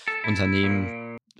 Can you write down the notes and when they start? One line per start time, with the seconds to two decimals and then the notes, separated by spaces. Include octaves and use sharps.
0.08 A4
0.24 E4
0.64 A#2